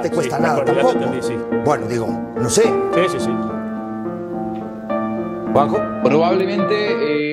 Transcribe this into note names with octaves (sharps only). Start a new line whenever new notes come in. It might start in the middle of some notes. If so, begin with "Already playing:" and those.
Already playing: A#2 A#4
A#3
A#2
F3 A#4
A#2
A#3
A#2 A#4
F3
A#2
A#3 A4
A#2 G4
F3 D5
A2
A3
A2
F3
A2
A3
A2 D5
F3
A2
A3 D#5
A2
F3
C3 D5
A#3 A#4